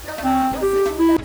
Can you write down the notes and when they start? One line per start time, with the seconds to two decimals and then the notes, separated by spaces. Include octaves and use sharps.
0.25 C4
0.62 G4
0.99 E4